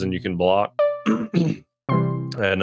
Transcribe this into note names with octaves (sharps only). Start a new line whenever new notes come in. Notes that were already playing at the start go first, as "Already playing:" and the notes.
Already playing: B2
D5
C3 E3 G3 C6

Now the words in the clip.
than you can block. and